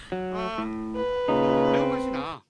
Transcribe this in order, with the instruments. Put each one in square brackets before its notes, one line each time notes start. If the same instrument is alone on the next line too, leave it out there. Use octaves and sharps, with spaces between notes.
[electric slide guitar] F#3
A2
[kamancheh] B4
[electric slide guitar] A#2 D#4 [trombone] C#3
[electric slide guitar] C4